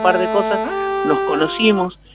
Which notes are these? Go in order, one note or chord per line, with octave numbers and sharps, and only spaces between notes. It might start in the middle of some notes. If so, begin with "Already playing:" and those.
Already playing: A3
G4
F4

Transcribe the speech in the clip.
par de cosas, nos conocimos.